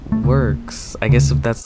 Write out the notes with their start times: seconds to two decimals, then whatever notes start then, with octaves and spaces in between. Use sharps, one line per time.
0.12 A3
0.23 D2 C#3 A#3
1.09 D2 C#3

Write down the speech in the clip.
works. I guess if that's